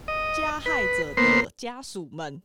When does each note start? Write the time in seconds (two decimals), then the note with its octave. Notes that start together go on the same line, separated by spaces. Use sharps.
0.08 D#5
0.66 B4
1.17 A#3 B3 C5 C6